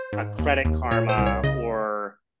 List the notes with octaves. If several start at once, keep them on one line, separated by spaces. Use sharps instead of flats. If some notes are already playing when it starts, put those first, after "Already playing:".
Already playing: C5
G#2
D#2
D#2
A#2 C#5
C5
C2
C#5
C#3 D#5